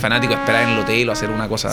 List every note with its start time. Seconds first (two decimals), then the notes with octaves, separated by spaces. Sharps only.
0.15 C#4
1.10 D#4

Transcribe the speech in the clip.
fanático, esperar en el hotel o hacer una cosa.